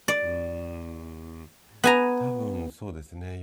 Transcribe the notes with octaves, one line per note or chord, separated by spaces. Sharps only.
D5
B3 G#5 A#5